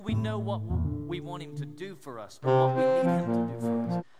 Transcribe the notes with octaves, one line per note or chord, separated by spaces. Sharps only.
A2 A3
E2 A#2
D3
C3
C4
F3
A#2
A#2
F3